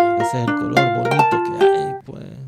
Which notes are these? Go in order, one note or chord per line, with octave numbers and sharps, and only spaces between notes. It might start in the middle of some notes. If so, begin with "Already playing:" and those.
Already playing: F4 F5
A#4
D4
F4 F5
A#4
G5
A5
F4
G4